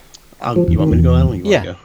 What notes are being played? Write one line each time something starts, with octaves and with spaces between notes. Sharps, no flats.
F3
E2
D#3
E2